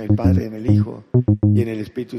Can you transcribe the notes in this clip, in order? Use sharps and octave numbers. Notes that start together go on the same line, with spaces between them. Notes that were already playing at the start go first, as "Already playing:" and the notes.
G#2
F#2
G#2
B2
G#2
G#2